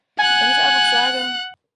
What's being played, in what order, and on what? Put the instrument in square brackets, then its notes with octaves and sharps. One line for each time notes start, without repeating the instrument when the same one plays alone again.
[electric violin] F#5 F#6 [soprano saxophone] G#5